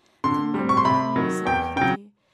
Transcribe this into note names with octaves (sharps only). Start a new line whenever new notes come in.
D3 C6
G3 C4
C#6
C6
C3 B5
D#3 F#3
E2 G5
C#3 G5
F#3